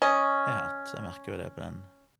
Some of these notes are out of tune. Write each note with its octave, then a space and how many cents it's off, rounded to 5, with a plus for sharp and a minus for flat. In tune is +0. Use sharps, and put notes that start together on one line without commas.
C#4 +0 D#5 +0